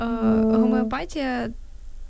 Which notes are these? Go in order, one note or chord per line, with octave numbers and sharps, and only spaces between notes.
A#3
A3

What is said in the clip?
Гомеопатія